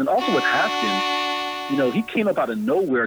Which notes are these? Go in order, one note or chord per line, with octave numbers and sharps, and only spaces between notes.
D4 F#4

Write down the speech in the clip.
then also with Haskins, you know, he came up out of nowhere